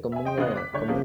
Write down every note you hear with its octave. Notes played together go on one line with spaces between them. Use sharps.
E5 G#5
D#5 G5 C6
A1 C#3 B3 D#5 F5 F#6
D6 B6
G1 D3 C#5 G6
F3 G#3 A#3 C#4